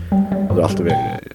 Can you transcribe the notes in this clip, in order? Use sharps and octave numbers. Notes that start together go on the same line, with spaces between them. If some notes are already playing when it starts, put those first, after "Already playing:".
Already playing: F2
G3
G3
G#2
G3
A#2 G5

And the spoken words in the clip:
och det är alltid varit,